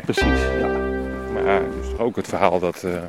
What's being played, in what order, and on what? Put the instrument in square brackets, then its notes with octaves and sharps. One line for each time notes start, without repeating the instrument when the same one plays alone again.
[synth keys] C2 G4